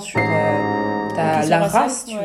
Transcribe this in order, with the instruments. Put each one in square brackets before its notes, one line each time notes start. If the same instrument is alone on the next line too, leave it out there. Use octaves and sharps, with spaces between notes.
[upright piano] A1 C7 [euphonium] G#2 [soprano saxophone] A#5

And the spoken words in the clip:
sur euh, ta, la race, tu ouais.